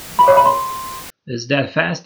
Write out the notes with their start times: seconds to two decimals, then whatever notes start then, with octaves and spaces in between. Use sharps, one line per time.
0.19 B5
0.28 C#5
0.37 B5
0.46 C6